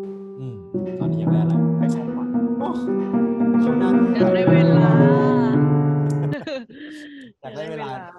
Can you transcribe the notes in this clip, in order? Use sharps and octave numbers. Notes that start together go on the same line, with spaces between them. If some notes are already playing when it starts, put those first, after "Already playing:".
Already playing: G3
F#3
E3
E3
A#3
A#3
B3
A#3
B3
G3
A#3
A#3
A#3
B3
G3
A#3
F#3
E3
D3
B2
C#3
B2
D3